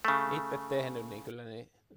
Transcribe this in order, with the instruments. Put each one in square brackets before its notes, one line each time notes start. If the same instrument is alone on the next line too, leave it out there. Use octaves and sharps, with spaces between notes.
[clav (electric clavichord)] C#3 A3